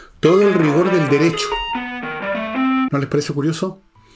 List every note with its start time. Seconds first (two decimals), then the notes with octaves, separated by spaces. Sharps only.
0.25 G#4
0.43 G#3
0.60 C#2
0.85 G3
1.08 D3
1.34 G#4
1.52 A#5
1.75 B3
2.03 D#3
2.22 G3
2.35 A3
2.56 C4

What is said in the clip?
todo el rigor del derecho. ¿No les parece curioso?